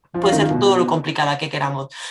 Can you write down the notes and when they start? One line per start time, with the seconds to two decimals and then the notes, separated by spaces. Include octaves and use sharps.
0.14 F3
0.23 F4
0.32 D#3
0.41 F4
0.50 B2